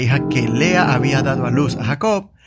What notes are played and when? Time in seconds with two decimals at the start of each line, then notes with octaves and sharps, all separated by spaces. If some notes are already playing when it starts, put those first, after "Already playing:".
0.10 F1
0.27 E3
0.45 A3
0.63 F1
0.81 D3
0.99 F3
1.17 A#1
1.35 F3
1.53 C4
1.70 A2